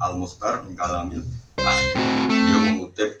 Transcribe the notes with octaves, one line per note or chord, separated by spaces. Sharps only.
D#1
C2 C5
A2 C4 F#4
A3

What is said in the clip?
Al Mukhtar min Kalamil Akhyar. Dia mengutip